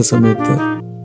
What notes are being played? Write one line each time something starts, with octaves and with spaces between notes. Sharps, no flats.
F4
G4
D4
D#4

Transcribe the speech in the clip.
സമയത്ത്